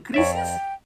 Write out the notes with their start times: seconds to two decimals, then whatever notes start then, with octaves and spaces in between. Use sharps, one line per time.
0.14 F2 C#5 D5 E5
0.35 G5